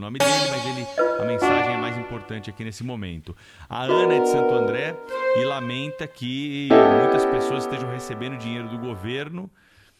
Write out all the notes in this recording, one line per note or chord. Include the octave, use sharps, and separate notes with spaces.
C#4
F4 B4 D#5
D4 F#4
B3 D4 F#4 A#4 D#5
C5
B3 C#4 E4 G4 A4 D#5